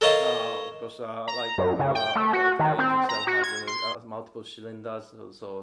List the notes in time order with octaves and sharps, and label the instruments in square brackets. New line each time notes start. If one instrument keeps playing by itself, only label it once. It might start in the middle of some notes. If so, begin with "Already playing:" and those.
[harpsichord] A4 A#4 C#5 D#5 F5 A5
[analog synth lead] A#5
F#2
C#3
G5
A3
F#4
D#3
C4
A#5
F#4
G#6
C6